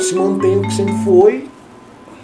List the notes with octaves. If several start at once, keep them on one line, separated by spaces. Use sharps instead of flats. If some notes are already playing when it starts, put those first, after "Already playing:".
Already playing: F#4
C#4
G#2
A3
A3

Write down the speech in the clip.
Se mantém o que sempre foi.